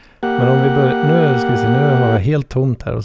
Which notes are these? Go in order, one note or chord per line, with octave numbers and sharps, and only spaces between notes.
A#3 G4 F#5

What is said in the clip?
Men om vi börjar, nu ska vi se, nu har jag helt tomt här och